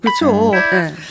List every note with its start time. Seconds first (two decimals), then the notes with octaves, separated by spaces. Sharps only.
0.07 B5
0.21 G2
0.53 E4 D5 G6 G#6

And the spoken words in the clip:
그렇죠. 네.